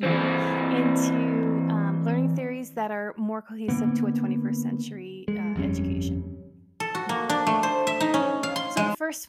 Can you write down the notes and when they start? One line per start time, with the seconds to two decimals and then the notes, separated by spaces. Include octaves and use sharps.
0.03 E3 C4
3.68 D3 A#3 B3
5.28 G#3
5.56 G1 F2 G3 C#4
6.80 A4
6.95 F#4
7.09 A#3
7.29 D4
7.47 A3
7.63 C5
7.87 E5
8.00 D#4
8.14 C#4
8.43 F5
8.56 C6
8.77 G#3